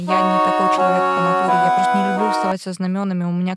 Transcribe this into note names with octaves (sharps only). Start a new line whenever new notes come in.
D#4 F#4 C#5
F#3 C#4 F#4 C#5
B3 E4 B4 F#5
D#4 F#4 A#4